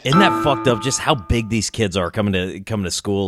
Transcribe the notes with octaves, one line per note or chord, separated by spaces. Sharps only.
A2 E6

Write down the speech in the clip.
Isn't that fucked up? Just how big these kids are coming to coming to school.